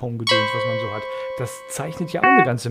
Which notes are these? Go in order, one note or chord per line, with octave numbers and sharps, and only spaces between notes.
C5 B5 C#6
F#4